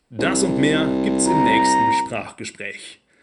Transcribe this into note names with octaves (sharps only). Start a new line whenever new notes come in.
C2
A#5